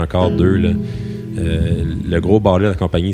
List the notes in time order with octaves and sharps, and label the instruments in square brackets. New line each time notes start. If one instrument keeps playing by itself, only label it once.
[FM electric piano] G#2 B2 F3 G#3 E4 G4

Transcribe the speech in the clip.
encore d'eux. là. Euh, le gros barlé de la compagnie